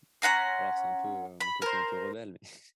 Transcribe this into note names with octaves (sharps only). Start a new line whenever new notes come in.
C#4 F#5 A#5 C6
B5
A#4 C5